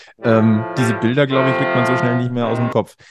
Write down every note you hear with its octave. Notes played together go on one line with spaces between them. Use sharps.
A2 F3 G3
G3
C3 F3 A3
C3 D#3